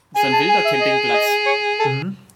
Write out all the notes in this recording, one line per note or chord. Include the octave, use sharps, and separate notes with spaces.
G#4 G#5
A5
G#5
E5
D#5
D#5
C#5
A4